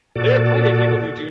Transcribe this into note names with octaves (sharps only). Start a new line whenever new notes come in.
A#2 F#4 A4 D5